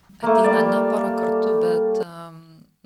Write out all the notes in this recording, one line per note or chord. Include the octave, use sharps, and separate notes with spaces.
A3 A#3
G3 D5